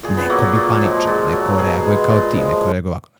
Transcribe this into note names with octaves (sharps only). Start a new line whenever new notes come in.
A#2 G#4
B3
F#3 A#3
A#2
F3 G#3
A#2
F#3
B2 G#4
G#3
A#2
F3 G#3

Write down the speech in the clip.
Neko bi paničio, neko reaguje kao ti, neko reaguje ovako.